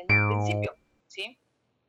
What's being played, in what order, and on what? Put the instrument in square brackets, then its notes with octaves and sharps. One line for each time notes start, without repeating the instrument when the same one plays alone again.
[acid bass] G#2 [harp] D7